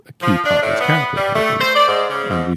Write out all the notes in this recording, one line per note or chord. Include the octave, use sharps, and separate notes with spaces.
F3
D4
A2
B3
G3
A3
C5
D5
G#2
C#3
G#2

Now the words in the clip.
a key part of his character, I think. And we